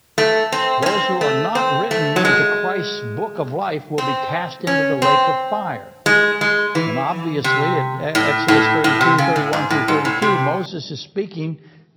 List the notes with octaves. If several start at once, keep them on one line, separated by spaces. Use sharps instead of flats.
A3
C4
C#4
C4
A3
C4
A3
F#3
G#3
C4
C#4
C4
G#3
G#3
E3
C3
A2
A2
A2
C3
C#3
A2
G#2
A2
G#2
A2
C3